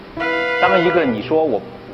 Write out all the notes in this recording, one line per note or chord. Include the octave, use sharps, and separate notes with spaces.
B4 F5